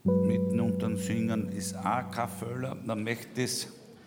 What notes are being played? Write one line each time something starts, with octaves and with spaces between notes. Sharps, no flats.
G2 F#3 G#3 B4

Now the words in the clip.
mitten unter dem Singen ist auch kein Fehler. Man möchte das,